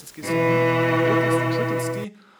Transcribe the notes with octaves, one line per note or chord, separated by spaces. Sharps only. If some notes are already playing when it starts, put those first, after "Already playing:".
B2 E3